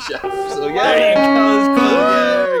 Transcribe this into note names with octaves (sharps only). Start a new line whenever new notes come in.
G4
D#4
C#4
B3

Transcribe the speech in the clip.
chef. So yeah. there you go. It's close. Yeah, there